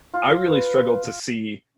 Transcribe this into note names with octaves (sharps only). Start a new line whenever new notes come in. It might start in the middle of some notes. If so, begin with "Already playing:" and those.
F4
B4